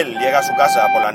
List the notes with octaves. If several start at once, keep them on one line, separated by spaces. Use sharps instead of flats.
G5
G5